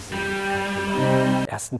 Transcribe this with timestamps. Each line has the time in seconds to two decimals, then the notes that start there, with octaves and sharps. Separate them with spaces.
0.12 G3
0.94 C3 D#4